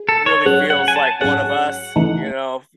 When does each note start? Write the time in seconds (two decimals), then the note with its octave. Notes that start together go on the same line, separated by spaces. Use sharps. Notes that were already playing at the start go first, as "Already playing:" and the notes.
Already playing: G#4
0.09 A4
0.26 C#5
0.45 G#2 F#3 C#4 G#4 C#5 F#5
0.70 F#5
0.88 G#5
0.96 A5
1.21 G#2 F#3 C#4 G#4 C#5 F#5
1.96 C#3 E3 A3 D#4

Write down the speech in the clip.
it really feels like one of us, you know,